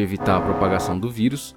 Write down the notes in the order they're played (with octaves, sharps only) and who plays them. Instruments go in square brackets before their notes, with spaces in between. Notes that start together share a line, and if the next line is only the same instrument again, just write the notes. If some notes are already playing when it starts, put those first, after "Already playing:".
[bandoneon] E2 G#2 C#3 B3